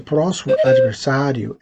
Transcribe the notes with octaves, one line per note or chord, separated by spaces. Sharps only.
C5
D#5
C5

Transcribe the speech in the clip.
próximo adversário